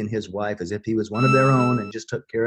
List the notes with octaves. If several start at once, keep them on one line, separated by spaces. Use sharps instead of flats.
G#3 E6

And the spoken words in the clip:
and his wife, as if he was one of their own and just took care